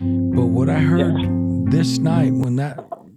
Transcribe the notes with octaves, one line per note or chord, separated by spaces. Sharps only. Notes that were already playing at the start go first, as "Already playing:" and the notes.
Already playing: G2 F3 C4
G2 F3 C4
G2 F3 C4
G2 F3 C4
B2 A3 C4
B2 A3 C4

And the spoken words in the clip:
but what i heard Yeah. this night when that